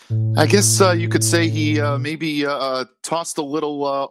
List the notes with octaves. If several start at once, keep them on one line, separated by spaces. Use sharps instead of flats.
A2
B2